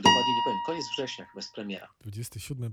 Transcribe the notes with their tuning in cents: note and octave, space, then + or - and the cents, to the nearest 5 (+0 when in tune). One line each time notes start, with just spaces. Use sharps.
A#5 +30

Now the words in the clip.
dokładnie nie powiem, koniec września chyba jest premiera. 27